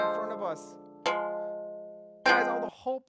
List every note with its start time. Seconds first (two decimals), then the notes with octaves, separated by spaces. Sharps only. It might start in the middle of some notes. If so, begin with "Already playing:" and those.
Already playing: D3 F3 G#3 C5
1.06 F3 G#3
2.26 F3 G#3 C4 G5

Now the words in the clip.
in front of us. Guys, all the hope